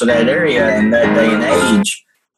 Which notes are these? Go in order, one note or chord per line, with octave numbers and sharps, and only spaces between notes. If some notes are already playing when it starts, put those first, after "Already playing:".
G#1 G#2 D#3 A#6
F2 C#3 F#3 A#6
B6
A#6
G#6
G#1 G#2 D#3 G#3 A#6
F#6
D#6
F6
F2 F3 G#3 D#6
F6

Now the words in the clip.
of that area in that day and age,